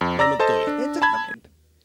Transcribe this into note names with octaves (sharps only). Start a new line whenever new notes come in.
F2
D5 A#5 E6 A#6
A4 C5 D#5 A5
D4
A5 B5 G#6